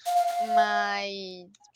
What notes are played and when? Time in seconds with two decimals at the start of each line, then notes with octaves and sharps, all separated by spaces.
0.06 F5
0.17 F5
0.27 F5